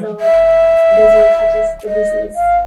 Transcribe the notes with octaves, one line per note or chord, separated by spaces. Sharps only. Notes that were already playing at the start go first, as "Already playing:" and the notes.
E5
D#5
F5